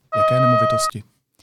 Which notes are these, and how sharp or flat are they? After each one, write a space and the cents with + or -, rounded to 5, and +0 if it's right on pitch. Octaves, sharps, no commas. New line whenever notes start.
D#5 +25